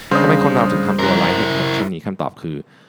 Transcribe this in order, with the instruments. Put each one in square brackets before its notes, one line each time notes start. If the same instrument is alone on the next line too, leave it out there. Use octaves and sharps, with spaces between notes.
[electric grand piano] C#3 D4 [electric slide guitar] G3 G#4 F5 [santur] C5 D#5
[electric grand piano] F#2 F#6 [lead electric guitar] E4 A#4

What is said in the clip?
ทำไมคนเราถึงทำตัวไร้เหตุผลเช่นนี้คำตอบคือ